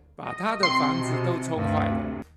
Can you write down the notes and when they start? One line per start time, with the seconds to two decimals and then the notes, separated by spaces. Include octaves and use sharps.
0.24 D#5
0.63 C3 C4 C6
0.97 B2
1.54 D2 G2 C3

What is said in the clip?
把他的房子都冲坏了。